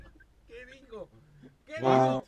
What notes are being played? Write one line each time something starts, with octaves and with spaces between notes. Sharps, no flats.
C3